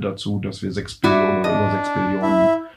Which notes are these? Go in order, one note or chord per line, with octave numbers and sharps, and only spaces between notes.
E4 F#4 D5
D4 D#5
E4 E5